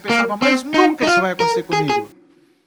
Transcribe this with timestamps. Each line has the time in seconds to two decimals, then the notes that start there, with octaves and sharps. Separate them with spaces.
0.09 A#3
0.42 C4
0.74 D#4
1.03 D#4
1.07 F4
1.40 A#4
1.73 G#4
1.90 G#4